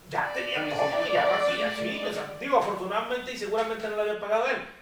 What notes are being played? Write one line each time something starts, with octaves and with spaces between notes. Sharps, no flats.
D5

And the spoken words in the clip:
Ya tenía todo, ya ya sí, sí, sí. o sea, digo, afortunadamente y seguramente no lo había pagado él,